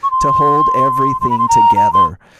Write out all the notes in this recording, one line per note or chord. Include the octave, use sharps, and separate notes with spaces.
C#6
C6
C6
B5
C6
A#5
A#5
C6